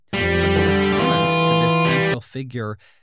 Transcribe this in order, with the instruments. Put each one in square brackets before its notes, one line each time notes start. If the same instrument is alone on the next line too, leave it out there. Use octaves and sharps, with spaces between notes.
[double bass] F2 [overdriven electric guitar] G3
[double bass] D3
[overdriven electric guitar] G4
[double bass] E3 [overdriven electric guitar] F4
[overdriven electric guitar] G3